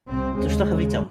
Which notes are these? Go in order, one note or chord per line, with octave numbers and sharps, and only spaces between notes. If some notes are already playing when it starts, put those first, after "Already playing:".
C2 C3 C4
D#2 C#3 G#3
D#2 C#3